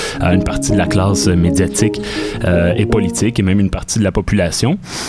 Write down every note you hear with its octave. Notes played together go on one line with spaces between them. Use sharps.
C#3
G#3 D#4 G#4 D#5
C#3
G#3 D#4 G#4 D#5
D#3
G#3 C#4
D#3
G#3 C#4
G#3
D#4 G#4
G#3
D#4 G#4
A#2
A#3 F#4 C#5
A#2
A#3